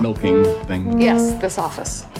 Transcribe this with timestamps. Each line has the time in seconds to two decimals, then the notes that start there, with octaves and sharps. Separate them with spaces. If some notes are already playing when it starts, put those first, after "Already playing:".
0.23 A3
0.85 A#3